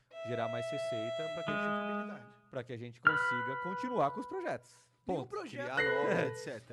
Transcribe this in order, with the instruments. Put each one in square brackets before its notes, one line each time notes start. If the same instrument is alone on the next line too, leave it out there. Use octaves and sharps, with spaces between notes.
[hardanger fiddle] E5
[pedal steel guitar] G#3
B4 F6
[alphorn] A4 [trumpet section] B4 [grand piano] F#6 A#6 C7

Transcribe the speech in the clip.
gerar mais receita para que que, gente- que a gente consiga continuar com os projetos. Ponto. projeto. Criar novos, etc.